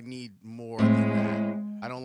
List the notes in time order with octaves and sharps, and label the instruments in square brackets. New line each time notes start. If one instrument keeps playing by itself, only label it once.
[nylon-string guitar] A2 C4 [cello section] G#3